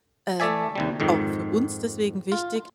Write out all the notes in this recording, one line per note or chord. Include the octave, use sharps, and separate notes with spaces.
A3 A4 D5 E5 G#5
D#2 C3 G3
F2 G#2 D#3
F4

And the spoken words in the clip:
ähm, auch für uns deswegen wichtig,